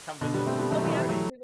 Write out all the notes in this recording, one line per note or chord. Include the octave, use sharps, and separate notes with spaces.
B2 D3
G3 B3
A3 C4
G3 B3
F#3 A3
E3 G3
E3 G3
F#3 A3